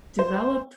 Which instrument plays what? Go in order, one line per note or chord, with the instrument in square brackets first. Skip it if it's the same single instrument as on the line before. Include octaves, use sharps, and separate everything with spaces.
[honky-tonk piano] C5